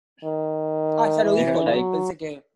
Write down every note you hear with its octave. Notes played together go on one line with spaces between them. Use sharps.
D#3
E3
F#3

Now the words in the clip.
Ah, ya lo dijo, pensé que.